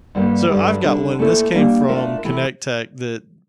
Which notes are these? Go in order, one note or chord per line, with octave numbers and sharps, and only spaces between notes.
G2 D3 G3 A#3
G2 D3 G3
D3 G3 D4
A#2 A3 E4 A4 C5
G3 A#3 D4
A3 D4 F4 A#4 E5
C3 E3 A3